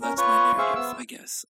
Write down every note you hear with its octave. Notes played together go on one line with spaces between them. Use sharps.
C#4 A#4
F4 B4 C#5 C#6
G#4 C5 E5 F5 C#6
B3 E6